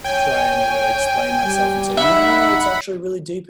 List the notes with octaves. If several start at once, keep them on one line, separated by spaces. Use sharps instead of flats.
C#5 G5 G#5
G3
D#4 E5 F#5 B5